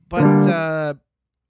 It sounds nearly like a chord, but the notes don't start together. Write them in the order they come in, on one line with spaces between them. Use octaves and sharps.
A#3 D3 D4 G3